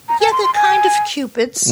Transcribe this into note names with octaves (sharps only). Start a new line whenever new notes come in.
A#5
G#5
C6
C6
G#5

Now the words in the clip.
yeah, they're kind of cupids.